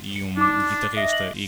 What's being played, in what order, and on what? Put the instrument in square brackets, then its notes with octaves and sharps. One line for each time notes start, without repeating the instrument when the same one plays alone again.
[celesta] C#7
[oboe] D4 [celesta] D#4 D6
[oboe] D#5 [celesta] E5
[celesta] F#7